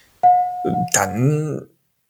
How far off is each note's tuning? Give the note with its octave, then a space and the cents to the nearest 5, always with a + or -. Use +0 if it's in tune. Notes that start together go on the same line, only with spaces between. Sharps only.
F#5 -45
F#5 -40